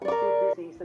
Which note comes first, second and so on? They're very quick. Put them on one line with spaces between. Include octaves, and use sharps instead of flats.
C#6 D5 D6 A#4